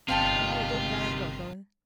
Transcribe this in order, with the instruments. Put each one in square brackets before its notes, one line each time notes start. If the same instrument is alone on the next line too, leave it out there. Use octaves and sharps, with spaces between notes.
[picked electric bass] G1 C4 [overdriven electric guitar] C3 D#3 [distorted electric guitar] F4 [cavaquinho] F5 G5 A5